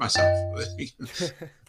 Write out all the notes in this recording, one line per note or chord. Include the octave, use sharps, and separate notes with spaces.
F#2 D#5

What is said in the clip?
myself. you